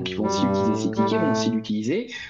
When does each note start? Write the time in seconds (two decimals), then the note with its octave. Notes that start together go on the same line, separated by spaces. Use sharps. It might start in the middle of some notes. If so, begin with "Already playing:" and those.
Already playing: F#2
0.23 G3
0.37 G2
0.68 A2
0.96 A2 G3
1.11 A3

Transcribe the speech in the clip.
qui vont aussi utiliser ces tickets vont aussi l'utiliser